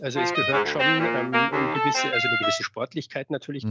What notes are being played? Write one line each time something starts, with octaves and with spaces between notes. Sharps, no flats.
F3
D#5
G#2
D2
C4
A#2
A#3
D#2
A4
C4
F5
E5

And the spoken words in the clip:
Also es gehört schon ähm, eine gewisse, also eine gewisse Sportlichkeit natürlich mhm.